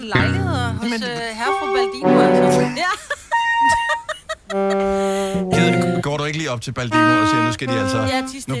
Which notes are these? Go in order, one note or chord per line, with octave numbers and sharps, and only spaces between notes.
F#2 B2
G4 C#6
G2 D3 F#3 B3
A#5
G3
F#3
B2 F3 F5
D#4
C4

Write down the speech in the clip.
lejligheder hos Men- Men... uh, herre fru Baldino, altså. Ja. Gider, går du ikke lige op til Baldino og siger, nu skal de altså... Ja, de er nu stille.